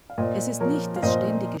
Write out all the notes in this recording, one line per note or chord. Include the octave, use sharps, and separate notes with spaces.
F5
A#2 C5 D#5
F3 A#4 C#5
F5
A#2 C5 D#5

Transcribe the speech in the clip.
es ist nicht das ständige